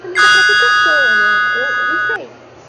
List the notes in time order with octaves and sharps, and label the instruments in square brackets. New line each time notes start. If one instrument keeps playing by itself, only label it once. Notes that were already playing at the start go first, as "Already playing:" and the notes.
[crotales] D#6 F#6 G#6 C7